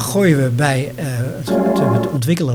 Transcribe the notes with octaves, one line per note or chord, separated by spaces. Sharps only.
B2
F#3 G3 A3 C#4 F4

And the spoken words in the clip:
gooien we bij eh, het, het, het ontwikkelde